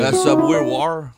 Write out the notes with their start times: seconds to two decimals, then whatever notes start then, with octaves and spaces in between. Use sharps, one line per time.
0.13 F#4
0.27 D#4
0.39 E4
0.54 D5